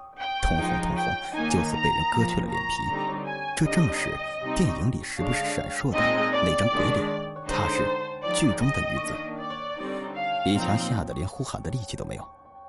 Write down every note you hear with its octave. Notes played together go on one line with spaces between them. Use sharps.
G5
F3 G#3 D#4
G5
D#3 A#3 D#4 G#5
A#5
A#2 F3 A#3
A#5
D3 G3 C4 D#4
G#5
D3 G3 C4 D#4 D#5
C3 G3 C4 D#4
D3 G#3 D4 F5
A#2 G#3 C4 D#4 D#5
D5
D#3 G#3 D4
D3 G#3 D#4 C5
F3 G#3 D#4 D5
D#5
D#3 A#3 D4
D5
D3 G3 C4 D#4
F5
A#2 F3 C4 D#4